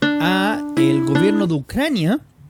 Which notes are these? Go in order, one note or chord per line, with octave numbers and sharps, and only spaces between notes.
D4
E4
D4